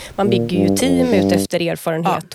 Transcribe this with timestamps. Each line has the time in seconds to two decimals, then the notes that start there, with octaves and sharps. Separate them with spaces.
0.24 A#2
0.53 G2
0.83 F2
1.12 G2